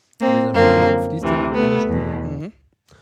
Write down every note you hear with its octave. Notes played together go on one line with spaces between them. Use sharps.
A#3 C4
F#2 D3 F3 A#3 C4
D2 C3 E3
A3 B3
E2 B2